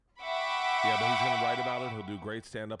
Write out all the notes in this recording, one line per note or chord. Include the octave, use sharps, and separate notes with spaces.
E5 F#5 G5 B5 C#6 D6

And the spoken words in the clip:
Yeah, but he's gonna write about it. He'll do great stand up.